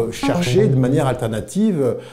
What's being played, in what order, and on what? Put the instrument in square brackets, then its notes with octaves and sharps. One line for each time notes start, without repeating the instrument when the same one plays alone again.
[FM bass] C#4
F3
B2
C3